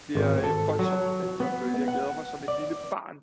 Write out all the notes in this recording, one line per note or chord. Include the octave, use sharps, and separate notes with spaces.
G#1
A4
F#3
B3
F#5
D5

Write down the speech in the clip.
bliver øh, voldsomt spændende at følge. Jeg glæder mig som et lille barn